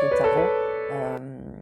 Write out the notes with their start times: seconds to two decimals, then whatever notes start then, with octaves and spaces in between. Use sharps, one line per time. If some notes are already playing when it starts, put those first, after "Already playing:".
Already playing: C#5 D5
0.11 B4
0.24 A4
0.37 B4